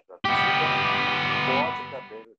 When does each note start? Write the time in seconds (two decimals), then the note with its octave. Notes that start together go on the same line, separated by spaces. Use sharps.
0.25 B3 G4